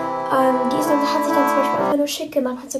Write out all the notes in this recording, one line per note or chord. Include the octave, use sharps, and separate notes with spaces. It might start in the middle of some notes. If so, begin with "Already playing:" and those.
Already playing: C3 E3 C4 E4
C3 E3 C4 E4
D3 A3 E4
D3 A3 E4
C3 G3